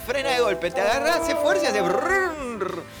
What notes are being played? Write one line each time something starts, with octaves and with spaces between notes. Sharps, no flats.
E3
C4
A#3
E4
D4
C4
C4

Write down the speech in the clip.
frena de golpe, te agarras, hace fuerza y hace.